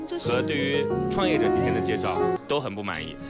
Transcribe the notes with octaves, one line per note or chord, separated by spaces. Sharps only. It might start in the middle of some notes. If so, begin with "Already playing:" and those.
G#2 D#3 F#3 A#4
B4
A#4
D#2 C#3 F3 F#4
D#4
F4
F#4
F#2 C#3 F3
G#4
F3 F#4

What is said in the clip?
和对于创业者今天的介绍都很不满意。